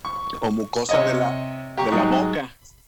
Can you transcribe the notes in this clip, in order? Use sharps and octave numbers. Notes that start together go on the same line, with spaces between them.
C#6
C3 C#5 D#5
G4 A#5 C#6
G#2 F#3 G#3